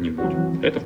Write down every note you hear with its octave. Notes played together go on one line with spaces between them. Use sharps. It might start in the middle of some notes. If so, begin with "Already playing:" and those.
E3 F#3 C4 F#4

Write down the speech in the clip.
не не будет. Это, в